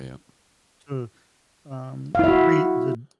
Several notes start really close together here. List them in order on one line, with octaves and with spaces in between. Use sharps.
F5 E4 E5 F#4